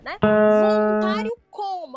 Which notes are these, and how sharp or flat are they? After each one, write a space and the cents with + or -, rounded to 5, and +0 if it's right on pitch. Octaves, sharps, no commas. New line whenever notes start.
G#3 +40